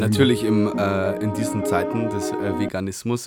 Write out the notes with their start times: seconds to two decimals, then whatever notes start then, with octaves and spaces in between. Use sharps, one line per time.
0.15 D#4 G#4
0.44 G#4
0.74 F#3
1.03 D#4 D#5
1.33 C#4
1.62 G#4
1.92 F#4
2.21 F#4
2.51 B3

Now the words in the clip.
natürlich im, äh, in diesen Zeiten des äh, Veganismus